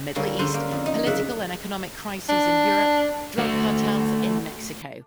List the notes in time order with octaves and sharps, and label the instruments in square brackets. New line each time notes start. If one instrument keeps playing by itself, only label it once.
[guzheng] D3 G3 A#3 C#4
D3 C#4 C5
A#3
F2
D#4
C#3 F#3 A#3 E5 F#5
[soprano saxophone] D4
[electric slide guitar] A3 F#4